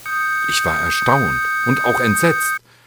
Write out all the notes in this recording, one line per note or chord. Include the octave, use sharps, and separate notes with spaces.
D#6 G6 C#7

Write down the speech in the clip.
Ich war erstaunt und auch entsetzt